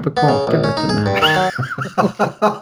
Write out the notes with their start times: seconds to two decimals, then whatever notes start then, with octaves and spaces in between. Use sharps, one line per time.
0.17 B3
0.28 C#3
0.47 A#1
0.64 C#4
0.77 D#4
0.89 G#4
1.06 G2
1.22 D#3
1.36 F#3